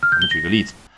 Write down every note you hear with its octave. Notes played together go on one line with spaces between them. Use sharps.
F6
G6
G7
A#6